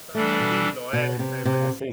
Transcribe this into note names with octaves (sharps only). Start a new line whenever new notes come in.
E3 G3 A3 D4 A4
B2
B2
C3
C3